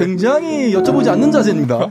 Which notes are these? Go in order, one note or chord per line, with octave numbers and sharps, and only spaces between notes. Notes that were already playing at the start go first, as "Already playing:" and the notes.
F#3
A3
F#4
D3 D#4 F4
A3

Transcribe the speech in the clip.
굉장히 여쭤보지 않는 자세입니다.